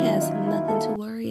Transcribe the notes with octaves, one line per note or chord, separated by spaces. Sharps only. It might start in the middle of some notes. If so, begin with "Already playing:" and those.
Already playing: D#3 F#3 A#3 C#4 E4 F4
D#4
E4
A4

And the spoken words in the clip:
has nothing to worry